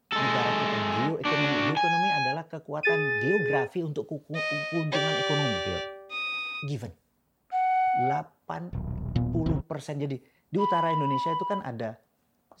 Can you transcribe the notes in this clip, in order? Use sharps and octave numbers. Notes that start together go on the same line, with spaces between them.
G#3 A4
D4 F#4
G#5
G#4 A6 D#7
D#5
G4 D5
D#6
F#5
D#1 B1
A#2 B3
D1 A#1 E2 C#3 C4
B5